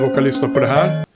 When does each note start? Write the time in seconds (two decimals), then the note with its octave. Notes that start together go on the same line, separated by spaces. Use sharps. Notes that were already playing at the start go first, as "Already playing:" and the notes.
Already playing: C#4 C5
0.14 A#3
0.35 C#4
0.55 D#3 C#5
0.76 D#3 D#5